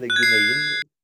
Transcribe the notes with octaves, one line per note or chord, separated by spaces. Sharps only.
F#6
G#6
C7